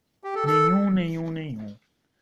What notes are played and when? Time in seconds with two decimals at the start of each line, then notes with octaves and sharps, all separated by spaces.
0.24 G4
0.35 A4
0.46 A4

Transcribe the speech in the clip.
Nenhum, nenhum, nenhum.